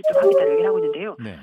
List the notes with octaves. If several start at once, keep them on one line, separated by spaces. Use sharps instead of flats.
D#5
C#5
G4
C#5
A4